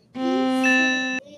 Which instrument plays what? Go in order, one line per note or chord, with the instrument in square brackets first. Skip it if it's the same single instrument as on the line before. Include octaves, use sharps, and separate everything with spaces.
[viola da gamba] C4
[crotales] A6 E7